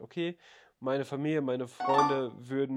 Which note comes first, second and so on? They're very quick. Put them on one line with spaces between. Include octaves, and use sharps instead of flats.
F#5 C#6 A#5 A5 D6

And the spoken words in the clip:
okay, meine Familie, meine Freunde würden